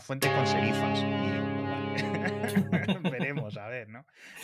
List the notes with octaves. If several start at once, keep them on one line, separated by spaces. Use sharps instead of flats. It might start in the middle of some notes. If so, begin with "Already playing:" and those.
G#2 C#3 G#3 G4 G#5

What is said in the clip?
fuente con serifas. Y yo, pues vale, veremos, a ver, ¿no?